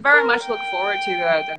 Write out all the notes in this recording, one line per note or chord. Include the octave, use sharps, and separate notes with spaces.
A#4
G5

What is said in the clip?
very much look forward to the, the